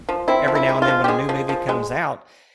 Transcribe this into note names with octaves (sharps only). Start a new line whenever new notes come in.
F3
C4 E4
F3
E4
G#3
F4
F3
G4
G#3 G#4
F3
F3
G#3